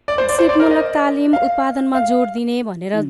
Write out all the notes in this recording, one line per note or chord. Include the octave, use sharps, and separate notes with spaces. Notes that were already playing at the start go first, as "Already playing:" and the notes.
D5
C5
D5
C5
D5
A#4
D#5
F5
F5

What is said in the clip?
सिपमूलक तालिम उत्पादनमा जोड दिने भनेर